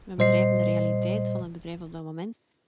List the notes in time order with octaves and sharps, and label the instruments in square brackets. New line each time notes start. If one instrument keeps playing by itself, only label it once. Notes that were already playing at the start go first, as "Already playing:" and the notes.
[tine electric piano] A#2 G3 C5 D#5 C7